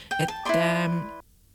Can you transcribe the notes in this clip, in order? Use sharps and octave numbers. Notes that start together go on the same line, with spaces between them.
G5
A5
E4 B4 D5 C6